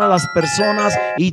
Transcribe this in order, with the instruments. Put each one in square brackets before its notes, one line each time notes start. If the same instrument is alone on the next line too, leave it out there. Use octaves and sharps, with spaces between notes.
[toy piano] F5 A5 E6
[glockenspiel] F6 B6
G#5 A6 E7
[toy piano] C#5 [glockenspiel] G#6 A#6
[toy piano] C5 D#5 [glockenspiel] D7 E7
[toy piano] F#4 D#5 F#5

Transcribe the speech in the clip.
a las personas y